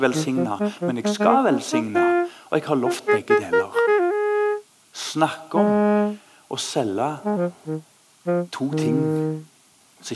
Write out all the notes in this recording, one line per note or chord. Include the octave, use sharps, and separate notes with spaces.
D#3
F3
G#3
F3
G#3
G#3
A#3
C#4
D#4
F4
F4
G#4
G#4
A#4
A#4
G#4
F4
G#4
G#3
G#3
F3
D#3
F3
D#3